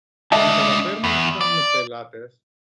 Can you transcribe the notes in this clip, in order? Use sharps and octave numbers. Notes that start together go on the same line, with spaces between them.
G#3 D4 D#5 E5 A5
E2
D5